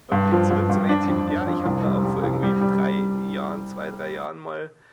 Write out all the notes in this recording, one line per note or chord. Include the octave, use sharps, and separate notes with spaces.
G2
F3
G2
G2
D4
F2
D4
F2
C2
G3
G3
C2
G3
G3